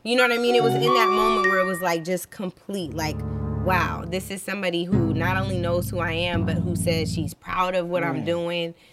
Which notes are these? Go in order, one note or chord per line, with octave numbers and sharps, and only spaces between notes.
F6
F#4 F#5
C#6 D6
A#6
D2 G#2
B1 G#2 C3 G#3
A1 F#2